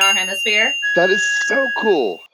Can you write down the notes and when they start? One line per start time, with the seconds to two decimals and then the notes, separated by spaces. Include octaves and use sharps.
0.01 F7
0.83 G#6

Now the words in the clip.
our hemisphere? That is so cool.